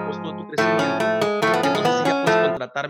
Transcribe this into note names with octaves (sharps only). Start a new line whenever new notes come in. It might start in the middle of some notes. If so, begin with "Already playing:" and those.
Already playing: G#2 F3 G#3
A2 F3 A3
C#4
A3
G#3
A2 A3
F3
B3
C#4
G#3
B3
C#4
A2 F3 A3